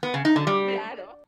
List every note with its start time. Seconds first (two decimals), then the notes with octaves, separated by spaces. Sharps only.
0.03 B3
0.14 C#3
0.25 D#4
0.36 D3
0.47 G3